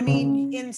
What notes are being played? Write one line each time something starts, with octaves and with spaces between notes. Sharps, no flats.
B3
C#3
C#4